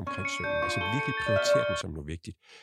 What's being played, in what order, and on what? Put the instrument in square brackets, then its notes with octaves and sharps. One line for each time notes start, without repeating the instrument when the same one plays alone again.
[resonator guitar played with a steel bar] C#4 [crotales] C#6
[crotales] C#7
[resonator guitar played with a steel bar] D4 [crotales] G6
[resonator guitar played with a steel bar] F4 [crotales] C#6
[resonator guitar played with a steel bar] A4 [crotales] G7
[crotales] C#7
A6
[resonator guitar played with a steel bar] D5
[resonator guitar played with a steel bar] E5 [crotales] F6
[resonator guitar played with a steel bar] D5
[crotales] C#6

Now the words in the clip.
omkring søvn. Altså virkelig prioritere den som noget vigtigt.